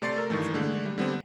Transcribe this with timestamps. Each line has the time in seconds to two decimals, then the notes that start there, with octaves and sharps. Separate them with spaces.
0.02 C3 A3 D5 C6 A6 C7
0.16 A4 A#4
0.30 G2 D#3 E3 A3
0.54 D3 G#3 A3 D4
0.85 G3
0.98 D3 G3 B3 C4